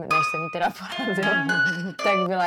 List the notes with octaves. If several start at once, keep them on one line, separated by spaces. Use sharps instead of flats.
D#6
F4
C#4
F#6
D5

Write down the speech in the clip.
než jsem ji teda porazila, tak byla